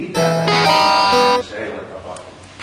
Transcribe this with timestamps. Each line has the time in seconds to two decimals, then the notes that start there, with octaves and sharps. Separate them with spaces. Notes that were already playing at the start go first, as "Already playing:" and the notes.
0.15 E3 A4
0.48 B3 G#4
0.66 D#4 G5 B5
1.12 B3